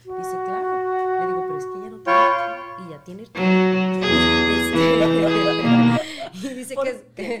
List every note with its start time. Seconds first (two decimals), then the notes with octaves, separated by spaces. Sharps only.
0.05 F#4
2.07 F4 C#5 G5 B5 C#6
3.35 F#3 F#4
4.02 E2 G#4
4.72 E3
5.27 G#4
5.64 B2 D#3 A#3